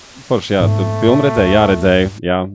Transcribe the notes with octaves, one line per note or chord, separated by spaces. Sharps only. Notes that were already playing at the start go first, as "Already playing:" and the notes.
G#2 A3 B3
A#2
D#2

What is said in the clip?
forši, jā, tur filmu redzēju, jā, redzēju, jā,